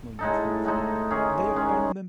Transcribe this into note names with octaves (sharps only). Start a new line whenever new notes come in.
A2 G#3 D#4 A4
A2 G#3 D#4 A4
D#3 G#3 C#4 G#4
D#3 G#3 C#4 G#4